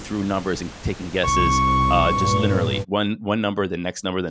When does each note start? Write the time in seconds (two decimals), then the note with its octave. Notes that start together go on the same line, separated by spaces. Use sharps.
1.24 C2 C#6
2.12 G2 A#2